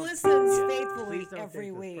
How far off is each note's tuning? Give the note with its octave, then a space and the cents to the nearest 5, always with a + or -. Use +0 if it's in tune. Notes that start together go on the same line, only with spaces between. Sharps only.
G4 +5